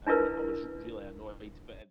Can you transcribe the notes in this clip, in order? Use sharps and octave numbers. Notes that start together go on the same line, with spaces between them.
D4 E4 F4 A#4 B4